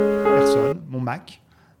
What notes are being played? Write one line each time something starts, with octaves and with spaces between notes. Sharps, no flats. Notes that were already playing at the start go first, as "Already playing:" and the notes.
Already playing: G#3 C#4 G#4
C#4 G#4